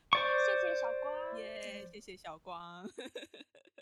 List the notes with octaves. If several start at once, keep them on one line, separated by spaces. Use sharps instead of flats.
C5 D5 C#6